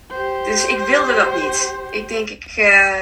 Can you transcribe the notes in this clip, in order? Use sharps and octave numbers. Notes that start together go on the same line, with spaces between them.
G4 C5